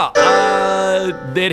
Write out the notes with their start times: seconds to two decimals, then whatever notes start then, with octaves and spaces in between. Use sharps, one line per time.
0.15 C4 D4 A4 B4 C#5 D5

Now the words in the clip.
Uh it